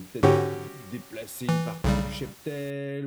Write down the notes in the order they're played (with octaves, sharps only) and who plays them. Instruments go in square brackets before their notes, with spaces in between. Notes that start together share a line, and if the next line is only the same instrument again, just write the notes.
[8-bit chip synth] G#2 D3 [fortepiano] C#4 F#4 G4
[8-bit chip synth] E3
B1 C#3 G3